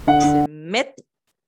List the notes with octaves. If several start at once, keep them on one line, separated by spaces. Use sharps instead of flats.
D3 F#5
D3